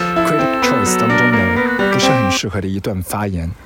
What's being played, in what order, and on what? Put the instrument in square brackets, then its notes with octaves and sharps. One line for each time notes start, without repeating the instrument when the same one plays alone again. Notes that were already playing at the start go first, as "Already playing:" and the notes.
Already playing: [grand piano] F3 [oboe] A4
[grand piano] E4
C4
B3
F#3
[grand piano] D4 [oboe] A#4
[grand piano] A#3 [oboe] A#4
[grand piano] B3 [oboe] A#4
[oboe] F#4
[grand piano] G3 [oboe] F#4
[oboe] G4
[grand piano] C4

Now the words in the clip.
Critic Choice 当中的。不是很适合的一段发言。